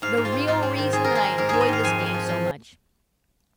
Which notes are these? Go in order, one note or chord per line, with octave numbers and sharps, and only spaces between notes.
G#2 F5
G#2
F4
C4
G#2 F4
C4
D#3
G#2 G#4
G#2 A#4
G#4
C4
G#2 A#4
G#2 G#4
D#5
D#3 F5
F2 G#5
F2
G#5
F3
F3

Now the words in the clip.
The real reason that I enjoyed this game so much.